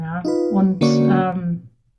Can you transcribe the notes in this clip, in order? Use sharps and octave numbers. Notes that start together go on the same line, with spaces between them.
D#4 F4 B4
D3 A#3 C#4 F#4 D5 C#6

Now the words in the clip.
Ja. Und ähm,